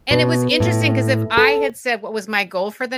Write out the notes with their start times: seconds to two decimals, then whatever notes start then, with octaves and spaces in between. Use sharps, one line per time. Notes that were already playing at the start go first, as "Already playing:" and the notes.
0.11 B2
0.60 A2
1.37 A4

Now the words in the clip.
And it was interesting because if I had said what was my goal for the